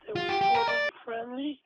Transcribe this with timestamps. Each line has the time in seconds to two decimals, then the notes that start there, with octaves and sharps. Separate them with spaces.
0.16 F4
0.29 G4
0.41 G4
0.54 A#4
0.68 D5